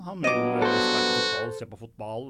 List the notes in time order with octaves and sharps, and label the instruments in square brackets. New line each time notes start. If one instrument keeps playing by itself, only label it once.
[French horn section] G2 F#3 B3 [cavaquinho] D#5 D6
[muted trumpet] F#4 [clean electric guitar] A4 C5